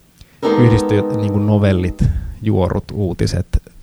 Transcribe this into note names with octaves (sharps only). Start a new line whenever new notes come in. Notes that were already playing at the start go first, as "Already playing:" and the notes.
G#3 B3 D#4 G4 A4 A#4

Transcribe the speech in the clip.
yhdistyi niin kuin novellit, juorut, uutiset,